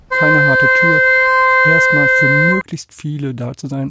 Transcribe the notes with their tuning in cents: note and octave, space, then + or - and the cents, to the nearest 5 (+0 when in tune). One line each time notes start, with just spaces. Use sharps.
C5 -15